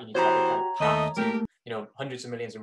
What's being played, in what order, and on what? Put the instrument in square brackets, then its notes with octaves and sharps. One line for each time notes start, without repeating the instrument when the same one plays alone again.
[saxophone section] E3 B3 C5 [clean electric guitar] F#4 G4 [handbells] C#5 A#5
[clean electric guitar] D#2 [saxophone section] A3 D#5
[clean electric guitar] G3 A3 A#3 [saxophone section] G4 A#4